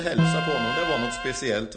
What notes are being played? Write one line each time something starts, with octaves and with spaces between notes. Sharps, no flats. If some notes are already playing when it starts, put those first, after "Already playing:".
E3 C5 F5